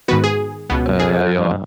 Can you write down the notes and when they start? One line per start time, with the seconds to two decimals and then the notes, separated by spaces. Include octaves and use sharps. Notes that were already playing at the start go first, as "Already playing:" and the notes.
0.08 G#2 D#3 B3 F#4 B4
0.24 G#4
0.70 C#2 B2 B3
1.00 G#4